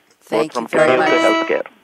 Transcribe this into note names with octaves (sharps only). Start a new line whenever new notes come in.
D#3
C3
F#3
E4